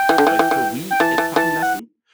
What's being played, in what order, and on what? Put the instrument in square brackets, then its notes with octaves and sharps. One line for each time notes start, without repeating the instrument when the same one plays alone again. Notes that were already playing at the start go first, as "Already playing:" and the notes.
Already playing: [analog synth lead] G5
[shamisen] E3
D3
E3
E3
E3
[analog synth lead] G5
[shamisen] E3 [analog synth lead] A5
[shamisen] E3
[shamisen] E3 [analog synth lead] A5
[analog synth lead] F#5